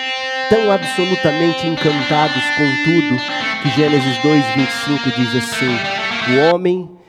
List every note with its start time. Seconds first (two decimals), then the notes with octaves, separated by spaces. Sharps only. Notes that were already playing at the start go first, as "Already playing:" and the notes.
Already playing: C4
0.83 C4
1.77 D4
1.89 C4
2.00 D4
2.12 C4
2.24 D4
3.18 D4
3.29 C4
3.41 A3
3.65 C4
3.77 C4
3.88 C4
4.00 C4
4.58 A#3
5.52 A3
5.69 G3
5.84 G3
5.99 A3
6.11 A#3
6.22 A3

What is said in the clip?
tão absolutamente encantados com tudo, que Gênesis 2, 25 diz assim: o homem